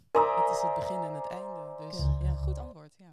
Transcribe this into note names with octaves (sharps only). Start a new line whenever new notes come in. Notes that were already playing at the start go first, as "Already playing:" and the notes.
A#4 C5 D5 E5 G#5 A#5 D#6
C#2